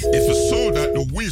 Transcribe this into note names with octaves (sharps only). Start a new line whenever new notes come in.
F4 G#4 B4 E5